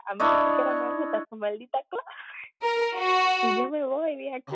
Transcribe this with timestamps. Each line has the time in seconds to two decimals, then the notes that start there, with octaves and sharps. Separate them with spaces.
0.20 D4 E4 C#5 D#5
2.63 A#4
2.96 F#4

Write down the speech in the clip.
A mí ni siquiera me gusta su maldita clase. Y yo me voy de aquí.